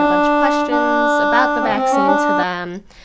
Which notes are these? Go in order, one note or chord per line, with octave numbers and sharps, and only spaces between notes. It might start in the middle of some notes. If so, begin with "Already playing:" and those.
Already playing: D4
D4
C4
C4
C#4
D4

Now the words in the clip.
a bunch of questions about the vaccine to them.